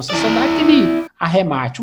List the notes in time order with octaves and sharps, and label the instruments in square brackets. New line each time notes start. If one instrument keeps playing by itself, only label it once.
[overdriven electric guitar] E4 D5